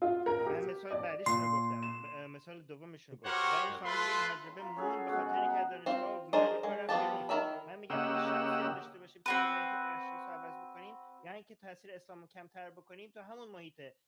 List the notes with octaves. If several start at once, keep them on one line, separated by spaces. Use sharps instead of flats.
F4
A#4
G4
D5
A#2 C6 C7
E7
F#4 G4 A#4 C5 C#5 F#5
A3 F4 B4 B5 C6
B5 C6
F4 A#5
C#4 F#4 G#4 A4
B2 G#3 F#4 F#5
B2 B3
F#5 A#5
C4 F4
D4 G#4 A#4 C5 D#5
G#3
F3 B3 G4 A5
D#3 G#4 A#4 E5 B5
C#3 A#3 G4 D#5 F#5 E6
C4 F#4 B4